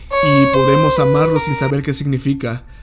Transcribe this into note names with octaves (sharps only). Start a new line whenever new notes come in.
C#5
C5
B4
A#4